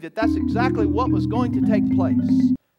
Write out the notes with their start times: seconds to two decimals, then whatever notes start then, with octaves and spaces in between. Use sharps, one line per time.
0.22 E2 C#4 D#4
0.40 B3 C#4
0.51 B2 G3
0.59 D#4 F4
0.78 E2 D4 E4
1.06 B2 G3 C#4 D#4
1.35 G#2 B3 C#4
1.53 C4
1.62 F3 G#3
1.73 C4
1.91 G#2 C4
2.10 B3
2.19 F3 G#3
2.29 C4
2.40 B3